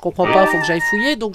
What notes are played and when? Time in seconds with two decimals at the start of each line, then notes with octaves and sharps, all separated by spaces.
0.24 D#4 G4 D#5
0.37 A5
0.49 A#5
0.61 A5
0.80 A#5
0.97 A#5